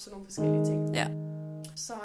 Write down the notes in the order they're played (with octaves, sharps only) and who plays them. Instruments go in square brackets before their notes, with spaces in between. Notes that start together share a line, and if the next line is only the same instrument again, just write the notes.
[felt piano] D#3 G#3